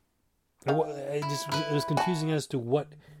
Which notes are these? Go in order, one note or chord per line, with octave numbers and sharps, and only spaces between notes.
D#3 F5
E4
E4 B4
F#4 G#5 A5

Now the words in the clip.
it, just it was confusing as to what